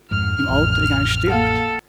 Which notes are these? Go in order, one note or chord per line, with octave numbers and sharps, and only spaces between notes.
F2 G#2 F6
A1 F2
A#3 A4 F5 F#5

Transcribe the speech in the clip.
im Alter stirbt.